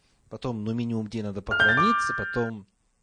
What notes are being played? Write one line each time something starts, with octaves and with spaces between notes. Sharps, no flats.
F6
G6
A6
D6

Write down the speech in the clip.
потом, ну, минимум день надо поклониться, потом,